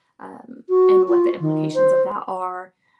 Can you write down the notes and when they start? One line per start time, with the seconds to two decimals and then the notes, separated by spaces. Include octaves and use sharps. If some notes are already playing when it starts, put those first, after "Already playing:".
0.69 F#4
1.08 F4
1.40 D#3
1.74 C5